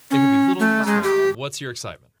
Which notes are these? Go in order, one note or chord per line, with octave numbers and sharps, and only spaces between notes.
C#4
A3
G#3
G4